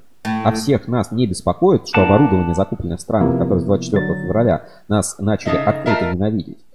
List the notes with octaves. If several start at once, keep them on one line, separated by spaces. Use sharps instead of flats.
A2
E3 A#3 D4 F#5 A5 D6
C3 F3 A#3 B3 E4
D3 F#3 A6
C#3 D#4 A4 D#5 E5
A3 F4 A4 A#4 D#5 E5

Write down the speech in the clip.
А всех нас не беспокоит, что оборудование, закупленное в странах, которые с 24 февраля нас начали открыто ненавидеть.